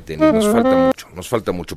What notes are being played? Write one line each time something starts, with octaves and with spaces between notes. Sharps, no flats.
D#4
A3
G#3
A#3
C4